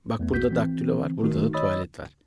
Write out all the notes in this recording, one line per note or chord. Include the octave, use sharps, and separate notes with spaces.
E2 A3 B3
A#1 F#4 G6 B6
E3 C4
D#3 A3 D#4 F#4
C#5 D#5 B5 D#6 E6 A6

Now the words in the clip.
Bak burada daktilo var, burada da tuvalet var.